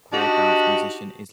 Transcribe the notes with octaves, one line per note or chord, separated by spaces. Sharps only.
D4 D#4 F#4 G4